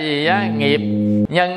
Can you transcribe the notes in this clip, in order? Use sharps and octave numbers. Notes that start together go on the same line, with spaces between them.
A2
G#2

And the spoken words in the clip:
vì á, nghiệp nhân